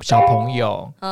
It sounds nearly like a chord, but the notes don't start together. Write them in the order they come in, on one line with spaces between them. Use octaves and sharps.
C#5 F5 B5 G5 G4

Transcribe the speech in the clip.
小朋友